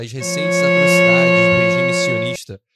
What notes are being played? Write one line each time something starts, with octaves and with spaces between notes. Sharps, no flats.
F3 C#5